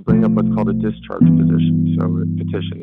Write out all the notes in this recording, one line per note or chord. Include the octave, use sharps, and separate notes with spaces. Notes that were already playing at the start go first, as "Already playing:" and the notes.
B1 F3 A3
G2 E3 B3